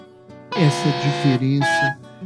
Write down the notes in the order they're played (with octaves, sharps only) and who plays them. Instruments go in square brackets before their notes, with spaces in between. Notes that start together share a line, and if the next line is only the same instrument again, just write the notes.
[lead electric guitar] F4 B4
[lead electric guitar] E4 [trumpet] G#5